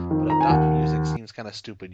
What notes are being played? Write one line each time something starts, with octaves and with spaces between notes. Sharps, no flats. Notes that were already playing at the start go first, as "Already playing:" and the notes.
Already playing: F2
D#3
A#5
G#5
D#2 F#5